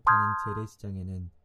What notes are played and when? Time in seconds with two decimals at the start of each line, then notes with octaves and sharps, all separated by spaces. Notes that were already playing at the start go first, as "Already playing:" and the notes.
0.06 A5 C6 D#6 F6 G6 G#6